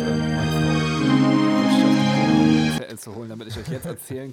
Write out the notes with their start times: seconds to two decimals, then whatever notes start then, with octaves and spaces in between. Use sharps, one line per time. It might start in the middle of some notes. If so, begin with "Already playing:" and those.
Already playing: D#2 D#3 A#3 G6
0.35 D#6
0.65 C#6
0.94 C#3 G#3 C4 D#4 C6
1.23 C6
1.53 G#5
1.83 G5
2.12 D#2 D#3 A#3 G#5
2.42 G5